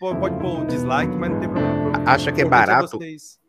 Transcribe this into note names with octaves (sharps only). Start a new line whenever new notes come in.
G1 F2 C#3 F#3 A3 E4
F4
C#2 C3 D#3 E4
D#4
E1 E2 B2 B3
D#2 D3 F#3
A1 G2 E3 G#3
F2 C3 F3 A3 D4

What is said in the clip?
pode pôr dislike, mas não tem problema. Acha que é barato vocês...